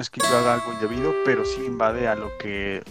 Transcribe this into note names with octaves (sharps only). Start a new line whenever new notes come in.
E4 C#5
G4
C5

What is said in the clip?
es que yo haga algo indebido, pero sí invade a lo que